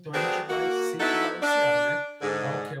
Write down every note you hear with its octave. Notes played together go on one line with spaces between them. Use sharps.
F#3 A3 B3 C4 D4 G#4
A#3 F#4
B3 D#4 E4 F#4 A4
D4
G#2 D3